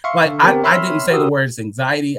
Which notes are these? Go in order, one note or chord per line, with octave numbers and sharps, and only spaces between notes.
E5 F5 C6 C#6
D3
B3 C4 G4 A#4
C#5 E5 B5 C6 E6 F6
F#4 G4 A#4 D#6 E6